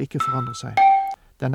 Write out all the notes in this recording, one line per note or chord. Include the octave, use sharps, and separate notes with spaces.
E6
G5